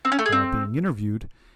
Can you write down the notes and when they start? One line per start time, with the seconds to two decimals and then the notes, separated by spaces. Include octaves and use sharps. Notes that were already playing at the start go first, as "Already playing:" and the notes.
0.05 C4
0.12 C#4
0.19 A3
0.26 G#4
0.33 C4